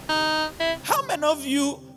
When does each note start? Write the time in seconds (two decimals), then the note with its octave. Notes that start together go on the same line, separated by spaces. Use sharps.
0.09 D#4
0.60 E4